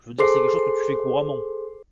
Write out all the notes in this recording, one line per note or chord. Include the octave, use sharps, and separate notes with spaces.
G#4 A4 C5 C6 D6 C7